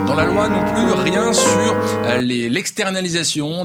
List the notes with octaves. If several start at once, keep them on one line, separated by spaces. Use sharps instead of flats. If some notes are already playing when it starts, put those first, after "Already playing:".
Already playing: G2 A#4
B1
G#3
F#3
A#3
C5
G#2 B4
A3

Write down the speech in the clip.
Dans la loi non plus, rien sur l'externalisation